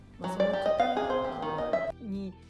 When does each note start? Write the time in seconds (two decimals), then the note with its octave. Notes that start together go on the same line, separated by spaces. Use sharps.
0.24 F#3
0.40 D5
0.53 G4
0.66 D#5
0.79 F5
0.97 G#4
1.10 C5
1.24 G4
1.42 D#3
1.58 D#5
1.73 E5